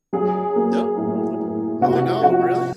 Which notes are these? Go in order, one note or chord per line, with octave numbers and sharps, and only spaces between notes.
F#3 G#4
A#3
A2
A2
C3 F#4
F3 F#4